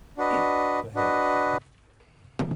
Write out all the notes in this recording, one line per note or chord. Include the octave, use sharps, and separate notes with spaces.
D4 F#4 B4 D#5
D4 F#4 B4 D#5